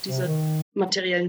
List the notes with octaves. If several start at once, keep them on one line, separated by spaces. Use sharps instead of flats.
C3
D#3